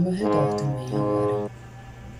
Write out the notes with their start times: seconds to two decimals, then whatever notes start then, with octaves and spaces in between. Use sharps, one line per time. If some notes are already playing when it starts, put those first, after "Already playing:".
0.21 G#2
0.92 G#2